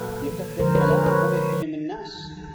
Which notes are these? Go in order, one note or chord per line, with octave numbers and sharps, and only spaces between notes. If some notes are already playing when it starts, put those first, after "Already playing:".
Already playing: A#2 F#3 A#3 A4 B4
D3 F3 G#3 A#4 C5
B4 C#5
A#4 C5
B4 C#5